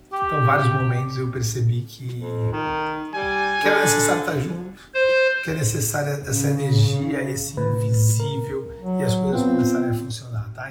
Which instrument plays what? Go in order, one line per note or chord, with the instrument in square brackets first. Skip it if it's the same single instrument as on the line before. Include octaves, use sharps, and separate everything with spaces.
[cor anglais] G4
[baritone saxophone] F2
D#3
[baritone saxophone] G3 [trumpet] G#5
[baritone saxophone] D3
[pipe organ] C5
[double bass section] C#3
[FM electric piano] A2 B4
A#4
[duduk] F#3
[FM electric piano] B3 F4 [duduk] C4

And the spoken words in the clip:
Então, vários momentos eu percebi que, que era necessário estar junto, que é necessária essa energia, esse invisível, e as coisas começarem a funcionar, tá?